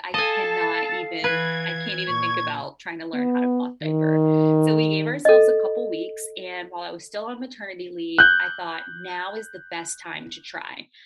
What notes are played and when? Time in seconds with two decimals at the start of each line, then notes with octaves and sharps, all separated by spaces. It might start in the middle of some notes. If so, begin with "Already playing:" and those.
0.14 A4 D#5 F5 G#5 A5
1.24 E3 B4 G#6
2.08 A#2 C#6
3.14 B3
3.83 D#3
5.25 A4 D#5
8.18 F#6 G6